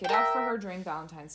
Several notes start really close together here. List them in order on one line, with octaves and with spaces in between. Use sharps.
G5 A#4 E5